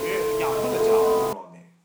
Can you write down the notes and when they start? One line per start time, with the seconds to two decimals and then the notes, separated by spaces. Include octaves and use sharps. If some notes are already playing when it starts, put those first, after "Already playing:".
Already playing: A2 F3
0.31 C3
0.54 G#3
0.67 B3
0.78 F3 A3
0.88 A3 C4
1.01 G#3 B3
1.12 C3